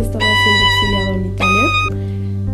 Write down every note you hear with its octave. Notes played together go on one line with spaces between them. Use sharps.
B5
D#6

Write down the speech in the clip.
estaba siendo exiliado en Italia,